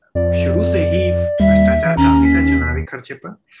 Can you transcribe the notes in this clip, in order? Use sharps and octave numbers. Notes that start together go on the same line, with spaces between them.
F2 D5
D#2 G3 E5
E3
D#2 C#4 A#5
B6